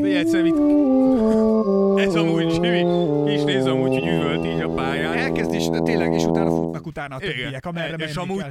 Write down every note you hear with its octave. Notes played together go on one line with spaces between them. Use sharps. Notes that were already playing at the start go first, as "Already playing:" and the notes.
Already playing: D4
E4
D4
C4
A3
G3
E3
F3
D3
C3
E2